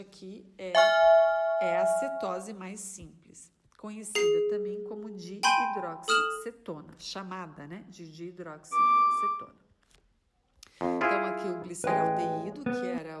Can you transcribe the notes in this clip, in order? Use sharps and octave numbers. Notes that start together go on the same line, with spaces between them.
E5 G#5 C#6 F6
G#4 C7
G5 G#5 B5 C6 G6 D#7
A4 D#6 F6 E7 F#7
D6
F2
E4 F4 G#4
A1 G#3 B4 G5
B3